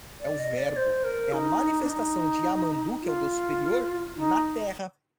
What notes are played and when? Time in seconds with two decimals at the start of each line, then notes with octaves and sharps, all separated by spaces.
0.20 D5
0.39 D#5
0.57 D5
0.76 C5
1.04 A#4
1.33 D#4
1.80 D4
1.89 D#4
3.03 F4
4.17 D#4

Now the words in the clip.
é o verbo. É a manifestação de Yamandu, que é o deus superior, na terra,